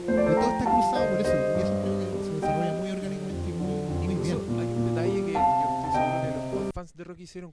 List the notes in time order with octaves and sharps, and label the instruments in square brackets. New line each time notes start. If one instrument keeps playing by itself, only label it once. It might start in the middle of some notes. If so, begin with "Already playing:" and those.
Already playing: [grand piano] F3
A3 C5
D5
A4 C5
F3 G5 A#5
G3 F5 A5
D3 C5 D#5
G3 C5 D#5
G2
G3
G3
G3 D#5 G5
G3
D3
F2
D3
F2
G3
A#2
A#2
G3
C3 F5 A5
C3
A5
C3 D#5 G5
C3
G3